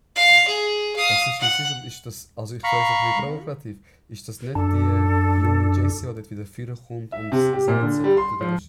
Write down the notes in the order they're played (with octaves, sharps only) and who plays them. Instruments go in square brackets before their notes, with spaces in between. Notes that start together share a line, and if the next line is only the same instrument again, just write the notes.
[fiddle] F5
G#4
F5 D#6
F#5
[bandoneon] F5 A#5 B5 C#6
[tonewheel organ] F#2 D4 [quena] A4
[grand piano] E5
C3
G4
A#2
D3
G3
C6
F3